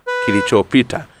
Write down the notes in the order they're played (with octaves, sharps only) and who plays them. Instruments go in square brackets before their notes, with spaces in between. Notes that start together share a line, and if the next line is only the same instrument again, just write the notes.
[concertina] B4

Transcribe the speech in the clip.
kilichopita